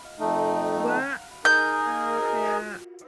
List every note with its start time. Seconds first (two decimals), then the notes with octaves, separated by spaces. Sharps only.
0.20 F2 A3 D#4
1.45 D#4 G#4 A#4 G6